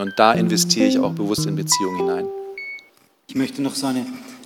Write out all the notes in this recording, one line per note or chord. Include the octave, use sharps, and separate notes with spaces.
G6
F3
C4
E3
D#3
B5
G4
C#7